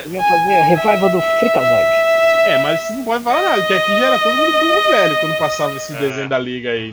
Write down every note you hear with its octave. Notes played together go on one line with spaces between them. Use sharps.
G#5
G#5
E5
E5
E5
D#5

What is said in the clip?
Eles iam fazer revival do Freakazoid. É, mas você não pode falar nada, porque aqui já era todo mundo burro velho quando passava esse É. desenho da liga aí.